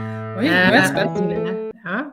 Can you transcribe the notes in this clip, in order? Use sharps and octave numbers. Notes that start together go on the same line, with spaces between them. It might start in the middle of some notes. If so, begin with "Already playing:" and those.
Already playing: A2
B2
C#3
E3
G#3
A3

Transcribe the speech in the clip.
Oi, nå er jeg spent. Eh, Ja,